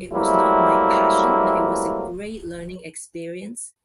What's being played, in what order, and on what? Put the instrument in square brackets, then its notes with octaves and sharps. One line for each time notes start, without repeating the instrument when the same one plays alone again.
[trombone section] F#3 G3 A3 A#3 C4 E4